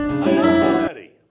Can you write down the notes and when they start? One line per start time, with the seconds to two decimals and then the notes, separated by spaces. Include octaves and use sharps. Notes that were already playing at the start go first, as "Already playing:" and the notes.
Already playing: D4
0.09 C#3
0.25 G3 C#4 E4 G4
0.43 F#2 E4
0.61 E3 G3 C#4 F#4